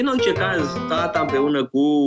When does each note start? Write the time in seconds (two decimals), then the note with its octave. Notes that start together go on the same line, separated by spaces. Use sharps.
0.19 A#4
0.36 C3
0.59 F3
0.76 B3
0.98 D#5
1.16 F5
1.29 C4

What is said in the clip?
În orice caz, tata împreună cu